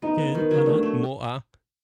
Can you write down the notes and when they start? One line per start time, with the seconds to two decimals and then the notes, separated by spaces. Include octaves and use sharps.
0.02 B3 D#4
0.18 B3
0.35 D#3
0.51 F#3
0.66 A3 D4
0.83 A3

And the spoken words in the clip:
כן, אנא. מואה.